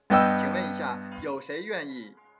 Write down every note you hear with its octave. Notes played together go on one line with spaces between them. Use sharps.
G2 B3 D#5 G5 E6